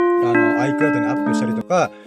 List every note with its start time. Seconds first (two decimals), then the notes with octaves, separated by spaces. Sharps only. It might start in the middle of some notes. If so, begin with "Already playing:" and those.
Already playing: F4
0.35 D4
0.81 D4
1.26 A3